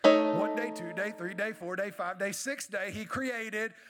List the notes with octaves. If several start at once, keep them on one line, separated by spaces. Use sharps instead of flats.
A3 D#4 C#5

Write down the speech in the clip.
One day, two day, three day, four day, five day, six day, he created.